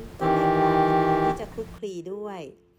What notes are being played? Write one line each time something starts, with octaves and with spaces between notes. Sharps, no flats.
D#3 E3 G4